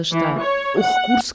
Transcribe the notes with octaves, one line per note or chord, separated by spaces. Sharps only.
E3
C#5
F#5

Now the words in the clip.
está. O recurso